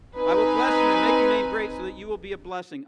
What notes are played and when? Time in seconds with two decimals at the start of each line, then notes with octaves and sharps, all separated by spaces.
0.18 C4 D#4 B4 G#5